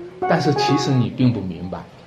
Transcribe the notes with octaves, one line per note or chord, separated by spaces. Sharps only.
F#4 F#5
F#4
G#4 G#5
F#4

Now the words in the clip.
但是其实你并不明白。